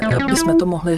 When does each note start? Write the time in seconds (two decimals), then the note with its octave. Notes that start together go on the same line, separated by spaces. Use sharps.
0.02 A3
0.11 B2
0.19 C#4
0.28 C4
0.37 E4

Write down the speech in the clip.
eh, bychom to mohli